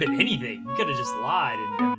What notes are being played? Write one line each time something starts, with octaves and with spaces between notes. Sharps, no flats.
C#4
B3
A#3
C#5
B4
A#4
B3 B4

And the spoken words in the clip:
been anything. You could have just lied and been